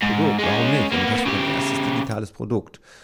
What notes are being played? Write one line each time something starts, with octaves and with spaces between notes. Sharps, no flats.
G#2
G#3 C#4
A#3 B3
C#3 G4